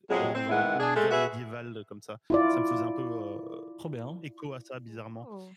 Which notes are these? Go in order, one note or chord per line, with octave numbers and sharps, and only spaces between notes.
F2 C3 F#3 G#3
C4
G#2 D#3 G#3 B3 E4 F#5
D4 G#4
G#3 A3 A4
F#4 G#4 B4 E5
E4 F4 D5